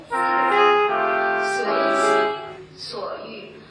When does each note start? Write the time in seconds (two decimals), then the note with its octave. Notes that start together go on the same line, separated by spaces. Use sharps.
0.12 C4 F4 A#4
0.50 G#4
0.88 A3 C4 F4 G4
1.64 G#3 C#4 E4 G4
2.01 G#4